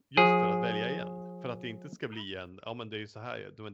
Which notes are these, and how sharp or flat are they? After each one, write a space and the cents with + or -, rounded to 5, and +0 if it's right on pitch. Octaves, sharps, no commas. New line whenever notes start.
F3 +40 G#4 +0